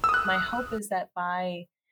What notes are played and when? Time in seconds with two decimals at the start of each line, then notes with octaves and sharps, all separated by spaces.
0.04 E6
0.09 D#6
0.14 F#6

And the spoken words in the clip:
my hope is that by